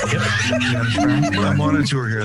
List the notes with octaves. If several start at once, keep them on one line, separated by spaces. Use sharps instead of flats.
G2 A#2 G#3 D#6 G6
B3 G6
G#3 D4
G2 G3
D#3 C#4 D4